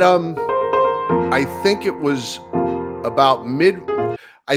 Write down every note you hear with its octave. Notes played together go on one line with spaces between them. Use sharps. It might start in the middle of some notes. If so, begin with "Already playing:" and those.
Already playing: G#2 D#3 A#3
A#4
C5
A#4
C5
A#4
F2 F3 A#3 A#4
F2 C3 F3 A#3 F4
G#4
A#2 A#3 F4